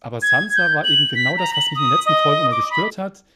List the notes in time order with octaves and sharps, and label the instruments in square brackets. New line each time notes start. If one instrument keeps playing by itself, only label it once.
[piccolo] G#6
G6
F#7
B6
A#5
F#7
D#6
D#5
D6
B5